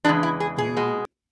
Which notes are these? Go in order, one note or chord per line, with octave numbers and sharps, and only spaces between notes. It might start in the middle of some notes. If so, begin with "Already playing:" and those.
E2 C#3 E3 G#3 D4
E4
G#4
G#4
B2 G#3